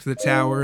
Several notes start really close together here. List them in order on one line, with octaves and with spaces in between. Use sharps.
D#5 C5 D#4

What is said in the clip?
to the tower,